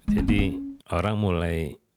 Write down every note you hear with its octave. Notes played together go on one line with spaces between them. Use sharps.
G#3
C#4
A#3
C#4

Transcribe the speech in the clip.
Jadi orang mulai